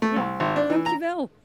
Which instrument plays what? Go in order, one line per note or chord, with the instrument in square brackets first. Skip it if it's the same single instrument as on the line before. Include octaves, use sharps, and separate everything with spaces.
[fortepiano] A3
C2
G#1
D4
E3
A#5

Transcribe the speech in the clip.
Ja. Dankjewel.